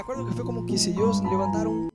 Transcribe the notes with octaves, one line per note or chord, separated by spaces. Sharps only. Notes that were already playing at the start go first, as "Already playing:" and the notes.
Already playing: A#5 C6
A#2
F3
G#3
G2 B5 C#6
G2 A5 B5
G#5 A#5
E3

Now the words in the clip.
acuerdo que fue como que si Dios levantara un